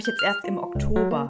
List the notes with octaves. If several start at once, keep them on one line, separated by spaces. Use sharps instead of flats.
G6
F6
F4
C#2
F#3
A#3